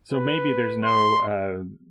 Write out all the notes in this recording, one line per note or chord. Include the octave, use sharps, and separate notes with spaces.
B4
C6